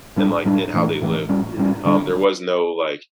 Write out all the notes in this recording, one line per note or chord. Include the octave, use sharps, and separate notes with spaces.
A2 G3 D4
A2 G3 D4
A2 E3 A3
A2 E3 A3
A2 G3 C#4
A2 G3 C#4
D3 G3 D4